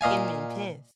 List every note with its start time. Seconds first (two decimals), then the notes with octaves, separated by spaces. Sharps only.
0.01 A#2 D#5 F5 G#5